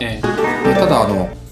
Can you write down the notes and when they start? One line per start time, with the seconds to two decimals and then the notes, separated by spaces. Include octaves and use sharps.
0.23 G#3 F#4 G#4
0.37 G4 A4
0.44 B3 D#4
0.64 G3 G4 A4
0.75 C5 D5